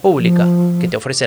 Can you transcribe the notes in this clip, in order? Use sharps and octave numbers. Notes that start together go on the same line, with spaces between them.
F3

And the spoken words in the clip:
Pública. que te ofrece